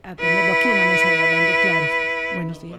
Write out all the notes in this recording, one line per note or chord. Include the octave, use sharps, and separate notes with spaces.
E4 B4